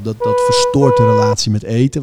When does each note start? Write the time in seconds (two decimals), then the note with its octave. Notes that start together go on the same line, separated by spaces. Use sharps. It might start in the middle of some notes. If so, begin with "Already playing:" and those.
0.21 B4
0.82 B4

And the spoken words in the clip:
Dat, dat verstoort de relatie met eten.